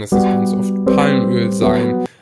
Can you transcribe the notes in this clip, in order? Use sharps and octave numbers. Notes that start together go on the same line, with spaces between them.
G3 B3 F#4 B4
G3 C4 G4 B4
F#3 B3 F#4 B4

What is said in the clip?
ist ganz oft Palmöl sein.